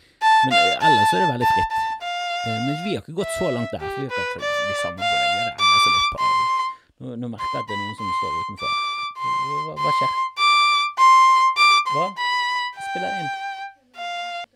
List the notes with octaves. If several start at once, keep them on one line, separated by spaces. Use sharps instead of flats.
A5
F5
A5
A5
A5
F5
E5
G4
B4
D5
F5
D6
C6
C6
B5
C6
D6
C6
C6
D6
C6
D6
C6
B5
G5
F5